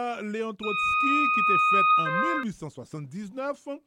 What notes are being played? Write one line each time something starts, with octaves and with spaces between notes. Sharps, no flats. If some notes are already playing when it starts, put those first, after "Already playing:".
D#6
C5